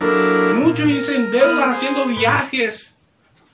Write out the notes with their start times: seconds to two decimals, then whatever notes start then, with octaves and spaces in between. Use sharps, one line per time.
0.01 F#3 A#3 D4 E4 A4 A#4
0.62 A#2
0.91 A#4
1.40 A#3 B3 D#6 F6
1.71 G#4 C5
2.16 A2 B4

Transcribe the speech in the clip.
Muchos se endeudan haciendo viajes,